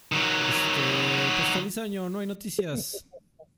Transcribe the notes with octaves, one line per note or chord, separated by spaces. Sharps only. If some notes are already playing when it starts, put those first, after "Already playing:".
D#3 F#3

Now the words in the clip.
Este, pues feliz año, no hay noticias.